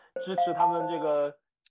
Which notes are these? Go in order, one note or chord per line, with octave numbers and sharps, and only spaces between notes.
C5
F5
A5
C5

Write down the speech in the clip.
支持他们这个